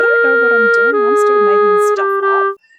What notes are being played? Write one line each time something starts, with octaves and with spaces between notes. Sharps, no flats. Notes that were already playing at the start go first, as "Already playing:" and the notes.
Already playing: A#4
G#4
G4
G4